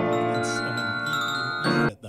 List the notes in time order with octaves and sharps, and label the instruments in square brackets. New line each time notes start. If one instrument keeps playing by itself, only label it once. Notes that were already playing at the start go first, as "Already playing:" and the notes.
Already playing: [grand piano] A#2 F3 A3 D4 F4
[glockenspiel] E6
F6
F6
F#6
F6
F6
E6
D#6
E6
F#6
[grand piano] D3 F3 A#3 C#4 [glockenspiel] G6